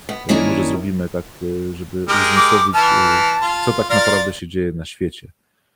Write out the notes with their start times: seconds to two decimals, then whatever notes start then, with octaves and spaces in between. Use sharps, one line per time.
0.09 B3
0.29 D#3 A#3 C#4 D4 E4 A#4
2.08 G#3 G4 A#4
2.36 D6
2.74 E3 A5 F6
3.42 F4
3.90 F4 A#4 D5 F5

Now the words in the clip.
yy, może zrobimy tak, yy, żeby uzmysłowić, co tak naprawdę się dzieje na świecie.